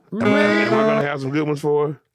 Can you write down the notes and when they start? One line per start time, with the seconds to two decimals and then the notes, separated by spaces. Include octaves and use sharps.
0.25 G#3
0.70 A3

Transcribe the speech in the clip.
Am, am, Man. am I gonna have some good ones for her?